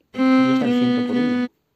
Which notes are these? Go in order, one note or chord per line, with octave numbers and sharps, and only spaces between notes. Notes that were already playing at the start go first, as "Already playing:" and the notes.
C4
B3
B3